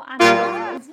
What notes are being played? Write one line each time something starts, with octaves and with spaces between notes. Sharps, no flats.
A#2 G3 A#3 F4